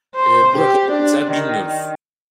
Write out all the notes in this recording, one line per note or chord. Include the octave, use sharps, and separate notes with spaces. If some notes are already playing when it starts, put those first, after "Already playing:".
C5
G4
D4
D#3